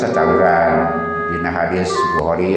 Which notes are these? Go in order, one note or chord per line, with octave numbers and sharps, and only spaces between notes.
G4
G4
G#4
G4
F4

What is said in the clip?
secauran dina hadis Bukhari